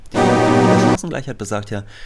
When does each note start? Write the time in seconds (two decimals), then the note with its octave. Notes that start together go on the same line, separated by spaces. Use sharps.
0.14 A#2 F#3 B3 D#4 G4